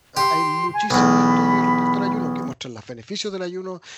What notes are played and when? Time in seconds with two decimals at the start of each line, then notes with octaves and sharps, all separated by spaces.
0.17 G4 C6
0.74 G#5
0.91 B1 E2 B5